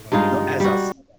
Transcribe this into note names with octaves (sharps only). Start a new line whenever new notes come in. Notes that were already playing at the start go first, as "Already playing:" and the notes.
G2 G#3 D#4 F4
G3 F#4